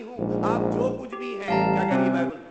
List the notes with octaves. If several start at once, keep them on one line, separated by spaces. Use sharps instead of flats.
A#1 G#2
G4
A1 G3 F5 A5 A#5
C3 C#4